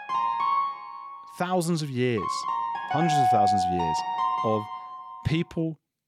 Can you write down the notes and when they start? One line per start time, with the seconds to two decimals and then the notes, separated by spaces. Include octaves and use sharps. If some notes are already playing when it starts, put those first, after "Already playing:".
Already playing: G#5
0.09 C6
0.14 A#5
0.40 C#6
2.17 C6 C#6
2.43 A#5 C6
2.75 G#5
2.90 F#5
3.01 G#5
3.79 A#5
3.98 A#5
4.18 C6
4.38 C6